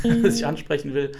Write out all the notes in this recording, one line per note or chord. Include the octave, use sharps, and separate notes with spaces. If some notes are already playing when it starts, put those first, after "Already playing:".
A#3